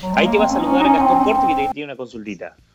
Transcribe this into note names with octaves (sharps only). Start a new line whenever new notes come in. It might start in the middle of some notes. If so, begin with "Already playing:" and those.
F#3
G#3
A#3
C4
C#4
D#4
C#4
D#4
C#4
C#4
C4
C4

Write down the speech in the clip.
ahí te va a saludar Gastón Corti que te tiene una consultita.